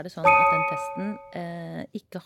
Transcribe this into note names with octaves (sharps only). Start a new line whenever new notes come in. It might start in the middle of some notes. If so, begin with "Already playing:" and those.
C#5 A5 D#6 C#7 D#7